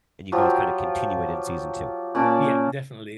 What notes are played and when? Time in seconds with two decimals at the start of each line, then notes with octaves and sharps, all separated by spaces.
0.32 F3 F#3 F4 G4
2.15 A#2 C#4 D5 A5